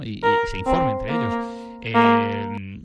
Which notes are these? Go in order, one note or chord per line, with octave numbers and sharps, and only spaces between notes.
A#4
C4
A#3
A#3